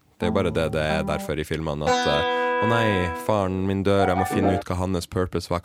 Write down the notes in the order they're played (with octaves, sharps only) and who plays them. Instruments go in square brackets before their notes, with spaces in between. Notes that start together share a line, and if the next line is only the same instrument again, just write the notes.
[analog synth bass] A2
G3
[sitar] B3 [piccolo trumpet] E4
[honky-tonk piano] F5 F#5
F#5 G5 D6 A6
D#3 A3 B3 C4
D#4 G4 A4 D5 F5 G#5